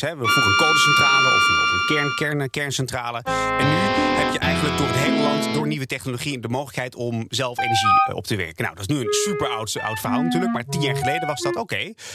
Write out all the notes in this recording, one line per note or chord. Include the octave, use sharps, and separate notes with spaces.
D6 F6
A1 G#3 C4
E1 G#2 B2 G5
D#1 D4
F2 B2 F3 G#3 E4
A3 C4
G5
D#6
G#4
A5
B3
A#3
C#3
F#5
F4